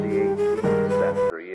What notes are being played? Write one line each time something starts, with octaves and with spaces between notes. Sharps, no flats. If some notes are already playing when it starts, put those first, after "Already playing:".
Already playing: G2 D#3 G#3
G4
G#4
A4
G2 D#3 G#3 A#4
B4
B4